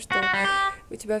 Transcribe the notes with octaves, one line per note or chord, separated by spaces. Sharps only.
F#4
F#4
G3
G4